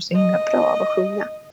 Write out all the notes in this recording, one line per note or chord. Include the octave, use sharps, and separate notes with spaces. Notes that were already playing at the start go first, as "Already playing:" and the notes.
D#5